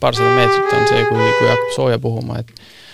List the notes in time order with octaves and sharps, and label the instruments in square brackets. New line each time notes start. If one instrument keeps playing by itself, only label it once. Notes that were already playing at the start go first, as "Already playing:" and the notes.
[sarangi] G4
G#4
B4